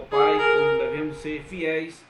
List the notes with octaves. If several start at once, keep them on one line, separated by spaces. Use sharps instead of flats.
G#4
A#4